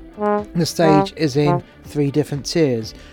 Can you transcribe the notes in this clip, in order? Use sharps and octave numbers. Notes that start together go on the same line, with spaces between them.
G#3
G3
F3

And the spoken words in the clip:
the stage is in three different tiers.